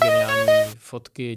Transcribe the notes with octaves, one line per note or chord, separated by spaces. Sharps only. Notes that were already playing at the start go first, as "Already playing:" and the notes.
E5
D#5
C#5
D#5